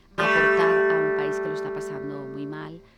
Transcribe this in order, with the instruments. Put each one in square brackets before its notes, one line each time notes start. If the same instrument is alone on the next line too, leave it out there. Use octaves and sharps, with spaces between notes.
[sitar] G3 A3